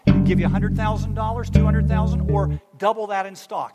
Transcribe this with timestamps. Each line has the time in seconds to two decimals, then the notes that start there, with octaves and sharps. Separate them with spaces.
0.07 F#1 F#2 D3 G3
1.55 D2 D3 G3
1.91 F#3
2.29 D3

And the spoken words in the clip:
They'd give you $100,000, 200,000, or double that in stock.